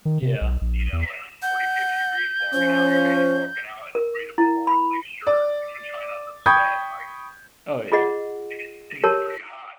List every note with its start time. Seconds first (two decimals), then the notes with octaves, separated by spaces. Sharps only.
0.05 D#3
0.22 C3
0.41 B1
0.61 A#1
0.93 E2
1.43 F#5 G6
2.54 F3 C#4 C5
3.95 A#4
4.38 E4
4.67 B5
5.27 D5
6.46 G5 B5 C#6 D#6 G6 G#6
7.92 F4 G#4 D#5 F#5
9.04 G4 A#4 C#5 A5